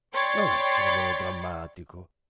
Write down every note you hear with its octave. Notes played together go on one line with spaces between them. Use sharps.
C#5 D5 G5 B5 C6 A6